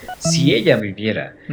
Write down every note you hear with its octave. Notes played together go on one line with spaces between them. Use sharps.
F#5
E3 E5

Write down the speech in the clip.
si ella viviera,